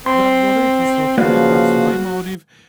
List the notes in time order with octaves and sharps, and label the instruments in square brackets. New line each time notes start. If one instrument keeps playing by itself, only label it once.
[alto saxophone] C4 [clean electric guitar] C6
[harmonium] C#3 F3 F5 [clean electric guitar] A#3 B4 D5 [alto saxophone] F#4